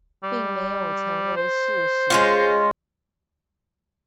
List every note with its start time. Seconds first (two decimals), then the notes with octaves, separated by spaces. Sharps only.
0.24 G3
1.36 C5
2.10 G#3 C#4 F4